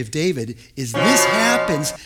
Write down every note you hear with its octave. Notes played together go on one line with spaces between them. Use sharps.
B2 F3 C#4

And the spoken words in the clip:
of David is this happens